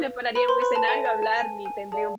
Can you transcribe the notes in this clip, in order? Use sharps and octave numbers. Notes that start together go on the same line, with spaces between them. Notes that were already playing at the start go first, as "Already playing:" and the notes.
Already playing: B4 F5
B4 B5
C5 C6
B4 B5
A5
A4 C5 E5 G#5
A5
A5
G#5
G#5
G#4 D5 F5 A5